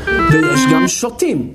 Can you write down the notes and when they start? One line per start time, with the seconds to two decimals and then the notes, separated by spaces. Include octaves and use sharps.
0.07 G4
0.19 E4
0.31 A4
0.43 F4
0.55 C4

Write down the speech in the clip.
ויש גם שוטים.